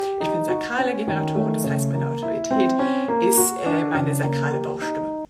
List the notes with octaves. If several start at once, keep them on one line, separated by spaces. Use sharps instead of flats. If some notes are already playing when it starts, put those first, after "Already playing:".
Already playing: G4
D#4
F#4
C#4
D#3
A3
C#3
A#3
E4
C4
C#4
A#3
F#4
D4
C#3
A#3
G4
D#4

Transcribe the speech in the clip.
Ich bin sakrale Generatorin, das heißt, meine Autorität ist äh, meine sakrale Bauchstimme.